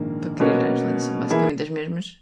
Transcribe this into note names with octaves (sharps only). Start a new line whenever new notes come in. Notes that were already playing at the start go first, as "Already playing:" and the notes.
Already playing: A#1 G#2 D#3 A#3
B2 A#3 C#4 F#4
E3 A#3 E4 G#4